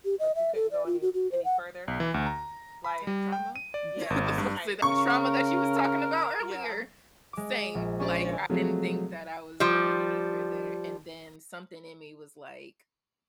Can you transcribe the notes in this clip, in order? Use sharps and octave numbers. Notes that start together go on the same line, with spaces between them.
G4
D#5
E5
A4
D5
F4
F#4
F#4
C5
F#5
B1
E3
D2
A#5
B5
G3
G5
D#7
D5
G#1
G2
C#3 A#4 C#6
G#3 D6
A#1
C#4 D4 C5 D5
C3 F3 F#3 G#3 A3
F3 G3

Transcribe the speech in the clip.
like you couldn't go any any further? Like that trauma? Yeah. I was going to say that trauma that she was talking about earlier. Yeah. Same. Like yeah. I didn't think that I was going any further. And then something in me was like,